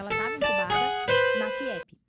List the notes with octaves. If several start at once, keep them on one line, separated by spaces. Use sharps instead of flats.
A4
D5 A5
G#4 F#5
B4 C5